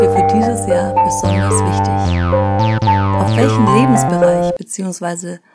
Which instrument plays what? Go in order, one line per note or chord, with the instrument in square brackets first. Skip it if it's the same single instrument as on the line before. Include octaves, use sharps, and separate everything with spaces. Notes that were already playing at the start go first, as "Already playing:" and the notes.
Already playing: [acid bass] G2 [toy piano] A#4
[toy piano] G5
F5
C5
A5
[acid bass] G2 [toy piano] D5
[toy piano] A4
A5
[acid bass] F2 [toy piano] D#5
[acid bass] G2 [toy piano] C5
[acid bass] A2 [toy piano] A5
[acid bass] A2
[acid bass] G2 [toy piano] A5
[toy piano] D5
[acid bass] A2
[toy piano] A4
[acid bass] C3 [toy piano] C6
[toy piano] F5
[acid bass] F3
[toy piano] C5